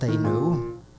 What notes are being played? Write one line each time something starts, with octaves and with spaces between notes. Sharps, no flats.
D#3
A#2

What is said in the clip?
they know